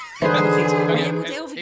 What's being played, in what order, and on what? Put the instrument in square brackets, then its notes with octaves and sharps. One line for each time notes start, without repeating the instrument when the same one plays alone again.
[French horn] D3 [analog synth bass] E3 [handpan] D#4 B4 C5 [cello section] G#4